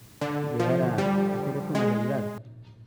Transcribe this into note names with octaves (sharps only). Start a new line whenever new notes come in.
D3
F3
G3
G#3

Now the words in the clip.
llegar a, hacer eso una realidad.